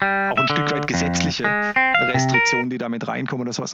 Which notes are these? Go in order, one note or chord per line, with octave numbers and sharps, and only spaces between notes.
G3
E5
D3
F2
G#3
C4
F5
C3
A#4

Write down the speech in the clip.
auch ein Stück weit gesetzliche Restriktionen, die damit reinkommen oder sowas.